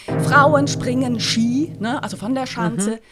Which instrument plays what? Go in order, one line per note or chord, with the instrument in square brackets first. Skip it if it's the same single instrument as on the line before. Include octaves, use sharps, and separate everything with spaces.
[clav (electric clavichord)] A1 C3 D#3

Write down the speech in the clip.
Frauen springen Ski, ne, also von der Schanze, mhm.